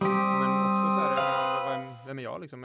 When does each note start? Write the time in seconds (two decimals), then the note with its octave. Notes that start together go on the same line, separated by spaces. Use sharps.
0.01 G3 C4 G4 D#6
1.17 B4 F5